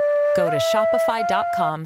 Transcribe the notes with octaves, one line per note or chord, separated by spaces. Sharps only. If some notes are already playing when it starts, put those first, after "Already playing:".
Already playing: D5
F5
E5
F5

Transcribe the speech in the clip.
Go to shopify.com